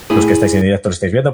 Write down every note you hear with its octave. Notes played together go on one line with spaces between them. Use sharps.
A2 E4 G#4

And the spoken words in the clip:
Los que estáis en directo lo estáis viendo.